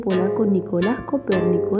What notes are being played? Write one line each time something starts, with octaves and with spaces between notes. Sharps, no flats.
A2 F3 G#3
F4 C#5 D5
G2 F3 G#3 D5 A5 C6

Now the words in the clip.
polaco Nicolás Copérnico